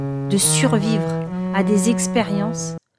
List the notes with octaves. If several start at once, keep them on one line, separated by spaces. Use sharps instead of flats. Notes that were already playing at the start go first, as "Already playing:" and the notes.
Already playing: C#3
D#3
E3
F#3
E3